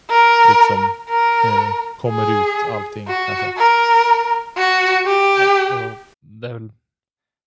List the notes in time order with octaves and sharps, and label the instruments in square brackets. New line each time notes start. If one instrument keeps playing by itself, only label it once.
[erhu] A#4
A#4
G#4
F#4
A#4
F#4
G4